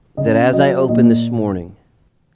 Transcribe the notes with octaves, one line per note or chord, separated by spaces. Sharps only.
C#3 D#5
F#3 D#5
A#2 D#5